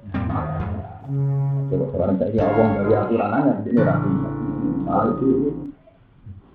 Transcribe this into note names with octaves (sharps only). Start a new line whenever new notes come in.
A#2 G3 C4
D#3
F2 G#2
C#3
G1 G#2 D4 A4 C#5 F5
B2 G#3
A1 C#3 D4 D5 F#6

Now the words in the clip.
Maya. Coba sekarang saya Allah nggak aturan aja di sini rapi. Salah itu.